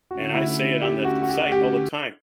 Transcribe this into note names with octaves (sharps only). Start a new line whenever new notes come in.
D3 A3 C#4 F#4
E4
G4
F#4
F#4
G4
G4